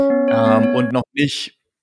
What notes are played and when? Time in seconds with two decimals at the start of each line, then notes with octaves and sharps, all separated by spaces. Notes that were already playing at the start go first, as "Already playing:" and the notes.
Already playing: C#4
0.10 B3
0.28 C#5
0.46 B3
0.63 C#5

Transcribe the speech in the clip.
ähm, und noch nicht